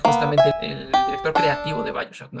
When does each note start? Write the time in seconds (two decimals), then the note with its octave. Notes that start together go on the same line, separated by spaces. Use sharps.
0.05 A#3 B3
0.38 E5 G#5
0.94 G4
1.35 D4 A4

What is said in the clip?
justamente el director creativo de Bioshock, ¿no?